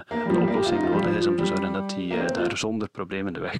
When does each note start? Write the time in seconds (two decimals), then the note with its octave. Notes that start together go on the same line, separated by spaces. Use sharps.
0.11 A#3
0.26 G3
0.30 F3
0.39 G3
0.48 A#3
0.57 G4
0.66 F4
0.75 D#4
0.83 F4
0.92 G3
1.02 F3
1.20 F3
1.38 G3
2.11 A#3
2.20 C4
2.37 F4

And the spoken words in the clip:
een oplossing nodig is om te zorgen dat die uh, daar zonder problemen de weg